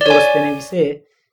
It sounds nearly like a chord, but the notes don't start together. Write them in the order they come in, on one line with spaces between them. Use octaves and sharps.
D5 C#5 G#5